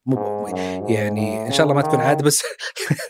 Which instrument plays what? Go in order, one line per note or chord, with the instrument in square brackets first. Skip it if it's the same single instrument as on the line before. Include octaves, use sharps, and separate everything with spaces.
[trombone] G#2
F#2
G#2
A2
C#3
D#3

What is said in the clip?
مو يعني إن شاء الله ما تكون عاده بس